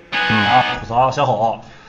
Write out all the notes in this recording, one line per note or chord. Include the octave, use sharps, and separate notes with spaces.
B3 D#4 G#5 F#6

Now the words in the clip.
嗯然后吐槽小吼